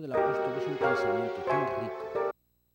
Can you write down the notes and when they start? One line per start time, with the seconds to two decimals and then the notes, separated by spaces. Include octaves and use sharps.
0.13 F#4 G4 A#4 D#5
0.48 G#4
0.80 F#4 G4 A#4 C#5 F5
1.14 G4
1.47 C5 E5 G#5 C#6
1.82 A4
2.15 G4 A#4 D5